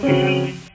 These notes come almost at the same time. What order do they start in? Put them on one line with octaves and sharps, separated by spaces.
C#4 C4 C#3 F#4